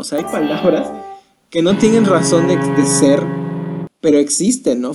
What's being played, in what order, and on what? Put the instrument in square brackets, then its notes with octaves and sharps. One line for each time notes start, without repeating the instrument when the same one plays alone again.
[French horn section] D2 [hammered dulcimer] G4
[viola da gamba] C#3 [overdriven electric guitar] E3 F#3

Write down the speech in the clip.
O sea, hay palabras que no tienen razón de, de, ser, pero existen, ¿no?